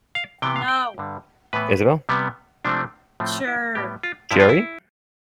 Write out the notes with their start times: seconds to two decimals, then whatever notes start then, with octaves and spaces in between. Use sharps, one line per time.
0.15 F5
0.42 C3 E3 B3 G5
0.56 F5
0.68 G5
0.98 G2 D3 G3
1.53 A2 E3 B3 B4
2.09 C3 G3 B3
2.65 C3 F3 A3 C4 D4
3.20 A2 F3 A3 C4
3.47 E4
3.75 A2 G3 B3 G4
4.03 F4
4.31 G2 F3 B3 E4
4.40 F4
4.49 E4